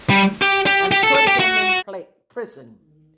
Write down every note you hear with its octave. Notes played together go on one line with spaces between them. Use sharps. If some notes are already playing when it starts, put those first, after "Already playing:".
G3
G4
G4
G4
A4
A4
G4
F#4